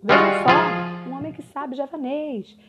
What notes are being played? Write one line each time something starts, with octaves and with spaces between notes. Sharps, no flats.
G3 G#3 F4 F#4
F3 F4 G#4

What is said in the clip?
Vejam só, um homem que sabe javanês.